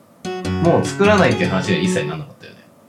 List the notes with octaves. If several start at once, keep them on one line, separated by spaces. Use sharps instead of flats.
F#3 F#4
F#2 F#4
C#3
C#3
F#2 G#4
F#4
F#2
G#4
C#3 A4
F#3
F#3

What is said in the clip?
もう作らないっていう話には一切なんなかったよね。